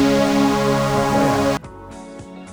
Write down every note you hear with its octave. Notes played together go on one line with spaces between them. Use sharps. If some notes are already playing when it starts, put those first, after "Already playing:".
Already playing: C#3 G#3 C#4